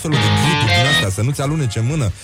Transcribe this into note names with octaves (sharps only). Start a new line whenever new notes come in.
D#3 G#3
D3
C5 F5
E2 D#5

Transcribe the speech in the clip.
felul de gripuri din astea, să nu-ți alunece în mână.